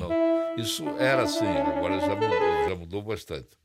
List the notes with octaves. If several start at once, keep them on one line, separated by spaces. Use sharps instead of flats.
E4
D4
D4
E4
D4
E4
D4
C#4
D4
C#4
D4
D4
A4
B4
G#4